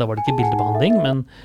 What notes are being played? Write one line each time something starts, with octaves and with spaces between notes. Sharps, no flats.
G#5
G#4 A5
F#5
G#5
D#4
F#5
A4 E5
E5